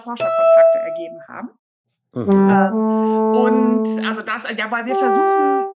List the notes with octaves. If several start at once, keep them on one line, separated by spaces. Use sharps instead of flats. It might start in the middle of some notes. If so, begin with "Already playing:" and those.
E5
G3
A3
G4